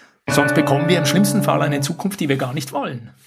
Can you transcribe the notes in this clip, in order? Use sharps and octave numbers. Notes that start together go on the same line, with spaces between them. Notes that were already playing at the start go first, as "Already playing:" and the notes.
C#3 D4 F#6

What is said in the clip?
sonst bekommen wir im schlimmsten Fall eine Zukunft, die wir gar nicht wollen.